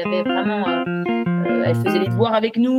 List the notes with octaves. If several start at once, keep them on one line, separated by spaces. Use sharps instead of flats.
G#3
C4 F4
G#3
C4 F4
F3
A#3 F4
F3
A#3 F4
A#2
G#3 D#4 G4
A#2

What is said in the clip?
avait vraiment, euh, euh, elle faisait les devoirs avec nous.